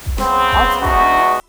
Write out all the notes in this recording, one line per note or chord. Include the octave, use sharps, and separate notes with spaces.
C#3 B3 C4
E2 G#3 B3 D#4 F#4